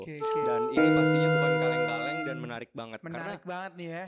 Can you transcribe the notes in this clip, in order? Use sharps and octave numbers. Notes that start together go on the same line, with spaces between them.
A4
D#3 B4 F5